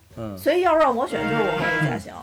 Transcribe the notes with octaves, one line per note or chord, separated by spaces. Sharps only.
D#3 F5
E4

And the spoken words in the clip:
嗯所以要让我选，就是我和我的家乡。